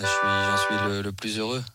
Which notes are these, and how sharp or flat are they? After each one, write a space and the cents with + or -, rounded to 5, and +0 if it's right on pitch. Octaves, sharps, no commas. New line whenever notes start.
G4 +0 B4 +0 D5 +0